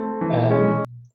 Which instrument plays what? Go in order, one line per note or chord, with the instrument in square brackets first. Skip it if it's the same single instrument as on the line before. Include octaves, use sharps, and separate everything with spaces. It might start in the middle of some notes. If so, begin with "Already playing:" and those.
Already playing: [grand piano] A3 C4
E3
[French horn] G#3 [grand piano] C#4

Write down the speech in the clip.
Um,